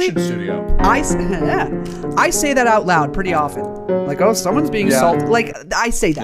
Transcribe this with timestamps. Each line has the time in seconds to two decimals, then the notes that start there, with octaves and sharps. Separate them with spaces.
0.16 F3
0.48 G#3
0.79 F#2
1.10 F3
1.41 D3
1.72 F3
2.03 D3
2.34 G#3
2.64 G#3
2.95 D3
3.27 F#2
3.57 G#3
3.89 F#3
4.19 F#3
4.51 D3
4.82 D#2
5.12 D3